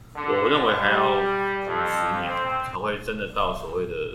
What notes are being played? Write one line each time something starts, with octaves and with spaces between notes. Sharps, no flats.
D3
G3
F2
C4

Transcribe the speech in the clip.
我认为还要可能十年才会真的到所谓的